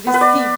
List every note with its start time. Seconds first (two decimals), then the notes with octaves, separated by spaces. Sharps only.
0.07 B3
0.14 B4
0.21 D5